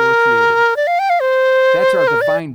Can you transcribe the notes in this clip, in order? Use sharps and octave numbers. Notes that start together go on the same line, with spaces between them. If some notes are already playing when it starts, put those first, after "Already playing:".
Already playing: A#4
D5
F5
G5
F5
C5
A#4
D5